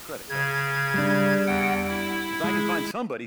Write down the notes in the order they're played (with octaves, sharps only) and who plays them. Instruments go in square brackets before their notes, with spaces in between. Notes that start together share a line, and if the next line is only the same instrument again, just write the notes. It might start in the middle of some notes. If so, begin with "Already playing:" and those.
[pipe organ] C#3 G#6
[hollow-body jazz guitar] G3 D4
[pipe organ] E2 F#5 G5
E4
[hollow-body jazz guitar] G#3